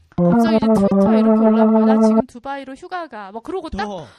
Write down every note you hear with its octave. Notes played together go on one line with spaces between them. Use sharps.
F3
A#3
A3
A3
G3
G3
A3